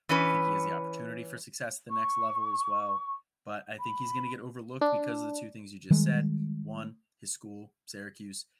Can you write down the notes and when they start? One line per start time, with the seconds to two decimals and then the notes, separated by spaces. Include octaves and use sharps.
0.09 E3 C#4 B4
1.90 C#6
3.79 B5
4.81 D4
5.91 D#3 G3 G#3